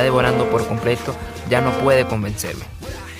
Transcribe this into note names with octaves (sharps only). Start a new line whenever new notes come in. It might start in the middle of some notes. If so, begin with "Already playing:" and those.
Already playing: A3 A#3
C4
A3
A#3
A#3
C4
A#3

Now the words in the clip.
devorando por completo ya no puede convencerme.